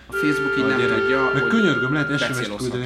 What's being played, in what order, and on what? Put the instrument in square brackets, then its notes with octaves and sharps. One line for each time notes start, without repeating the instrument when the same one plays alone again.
[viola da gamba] G4 A4 [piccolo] F6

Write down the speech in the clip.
A Facebook így a nem gyerek. tudja, meg hogy könyörgöm, lehet SMS-t küldeni,